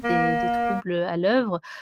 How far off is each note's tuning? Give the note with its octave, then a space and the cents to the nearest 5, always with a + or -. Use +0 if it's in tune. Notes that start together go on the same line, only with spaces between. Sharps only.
A#3 +25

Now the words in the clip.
des troubles à l'œuvre,